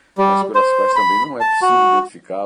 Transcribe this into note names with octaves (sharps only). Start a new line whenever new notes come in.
G3
C5
B5
A5
F#4